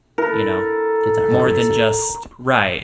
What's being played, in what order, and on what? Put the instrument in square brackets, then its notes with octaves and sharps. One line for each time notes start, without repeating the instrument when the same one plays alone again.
[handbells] E4 [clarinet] A4 [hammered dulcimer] A#4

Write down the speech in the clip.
you know, more than just right.